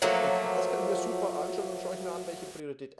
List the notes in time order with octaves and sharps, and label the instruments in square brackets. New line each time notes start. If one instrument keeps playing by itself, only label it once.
[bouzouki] F3 F#3 A3 A#3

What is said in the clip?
Und, und das kann ich mir super anschauen und schaue ich mir an, welche Priorität